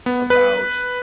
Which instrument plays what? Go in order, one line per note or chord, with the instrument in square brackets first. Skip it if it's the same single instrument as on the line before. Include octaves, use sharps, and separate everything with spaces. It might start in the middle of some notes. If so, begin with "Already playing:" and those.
[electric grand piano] B3
B4